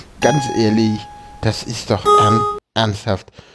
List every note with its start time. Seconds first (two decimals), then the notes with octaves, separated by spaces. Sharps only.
0.22 G#5
2.06 G#4